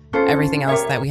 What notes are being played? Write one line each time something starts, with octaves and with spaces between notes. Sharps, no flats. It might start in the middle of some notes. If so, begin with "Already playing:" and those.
C#4 F4 A4 C5
G4 A#4 C#5 E5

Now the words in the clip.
everything else that we